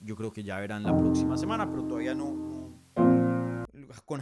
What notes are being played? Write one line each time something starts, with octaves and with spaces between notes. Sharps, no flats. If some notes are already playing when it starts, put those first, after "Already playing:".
F2 C3 D#3
A#2 F3 C4